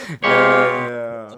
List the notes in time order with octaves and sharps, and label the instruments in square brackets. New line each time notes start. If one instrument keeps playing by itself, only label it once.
[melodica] G#3 [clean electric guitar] B3 G4 C#5 [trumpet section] F4 C6 D6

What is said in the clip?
É...